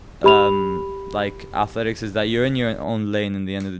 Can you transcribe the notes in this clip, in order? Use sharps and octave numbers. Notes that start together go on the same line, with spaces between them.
G4 B5 F7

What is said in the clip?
um like athletics is that you're in your own lane in the end of the